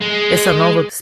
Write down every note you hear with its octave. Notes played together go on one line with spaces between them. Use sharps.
G#3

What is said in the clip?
Essa nova